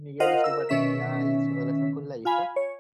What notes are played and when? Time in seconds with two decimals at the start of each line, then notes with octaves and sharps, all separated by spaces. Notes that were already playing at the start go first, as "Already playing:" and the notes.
0.20 F4 A#4 C5 D#5 F5 F#5
0.44 A#4 E6
0.69 B2 D#3 C#4 E5 B6
2.25 F4 F5 G#5 B5
2.56 C#5